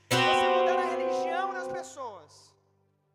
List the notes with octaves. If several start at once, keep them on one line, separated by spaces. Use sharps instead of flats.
B3 C4 F#4 G4